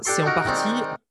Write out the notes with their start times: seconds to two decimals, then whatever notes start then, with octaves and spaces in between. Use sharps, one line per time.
0.05 D4 G4 A4 C6
0.26 D#4 F#4 A#4
0.46 D#3 G#3 C4 D4 D#4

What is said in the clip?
c'est en partie